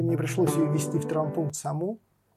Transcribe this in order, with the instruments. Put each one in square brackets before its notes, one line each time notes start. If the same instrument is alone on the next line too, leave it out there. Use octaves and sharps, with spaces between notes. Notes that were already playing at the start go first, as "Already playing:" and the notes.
Already playing: [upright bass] B2
[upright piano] D3
E3
G3
[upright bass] D3 [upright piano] F#3
[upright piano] G3
B3
B3
A3
B3
A3
G3